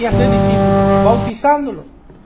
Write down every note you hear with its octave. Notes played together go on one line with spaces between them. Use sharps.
G#1 A#2 D3 G3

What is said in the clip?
y hacer discípulos, bautizándolos.